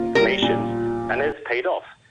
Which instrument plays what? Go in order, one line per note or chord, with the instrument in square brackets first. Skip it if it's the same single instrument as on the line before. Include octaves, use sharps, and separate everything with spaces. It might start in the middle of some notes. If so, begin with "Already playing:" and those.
Already playing: [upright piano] A#3 F4
[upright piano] G3 [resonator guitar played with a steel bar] A#4
[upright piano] A#2